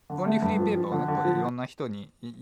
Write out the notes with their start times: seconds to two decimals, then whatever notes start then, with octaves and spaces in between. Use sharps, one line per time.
0.10 D3
0.26 A3
0.42 G2
0.59 F3
0.75 F3
0.92 D3
1.08 D3
1.25 F3